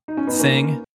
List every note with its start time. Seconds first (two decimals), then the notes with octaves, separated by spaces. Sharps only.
0.08 D#4
0.17 C#4
0.27 B3 D#4
0.39 A#3 C#4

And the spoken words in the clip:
thing,